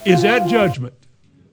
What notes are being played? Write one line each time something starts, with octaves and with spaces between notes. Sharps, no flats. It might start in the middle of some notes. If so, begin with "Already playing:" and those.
Already playing: E5
F4
F4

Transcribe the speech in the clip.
Is that judgment?